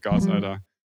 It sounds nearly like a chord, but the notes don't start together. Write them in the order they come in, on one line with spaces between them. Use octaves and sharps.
F3 A3 A#3 G3